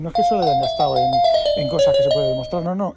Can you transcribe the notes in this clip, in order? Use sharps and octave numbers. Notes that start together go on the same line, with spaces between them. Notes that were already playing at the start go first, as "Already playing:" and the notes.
F5
F#5
F5
E5
F#5
F5
F5
E5
D#5
D5
C#5
C#5
D#5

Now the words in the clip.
No es que solo hayan gastado en, en cosas que se puede demostrar, no, no,